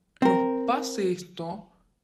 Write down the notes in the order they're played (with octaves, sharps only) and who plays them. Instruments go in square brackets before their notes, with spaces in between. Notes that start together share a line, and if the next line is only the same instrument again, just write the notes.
[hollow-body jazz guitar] C4 A#4